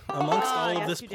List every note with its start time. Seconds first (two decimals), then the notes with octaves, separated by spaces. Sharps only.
0.09 G4
0.20 F#4
0.32 A4
0.76 G#4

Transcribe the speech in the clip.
Amongst Oh, all of yes, this you did.